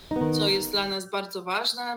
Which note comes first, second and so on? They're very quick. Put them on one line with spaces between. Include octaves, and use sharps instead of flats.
D#4 B3 D#3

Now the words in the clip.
co jest dla nas bardzo ważne.